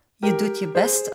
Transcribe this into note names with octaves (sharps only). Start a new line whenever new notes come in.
G4 A#4
G#4 C5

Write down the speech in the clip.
Je doet je best